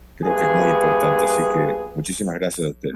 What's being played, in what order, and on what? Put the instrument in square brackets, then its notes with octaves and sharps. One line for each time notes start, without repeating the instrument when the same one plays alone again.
[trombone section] A#1 G2 B3 G#4